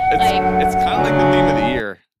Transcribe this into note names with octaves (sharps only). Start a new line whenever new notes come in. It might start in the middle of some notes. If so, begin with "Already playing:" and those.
Already playing: F#5
F#2 D3 F#3 A3
D2 C#3 F#3 A3 D4 G#5
G#5
G#5
G#5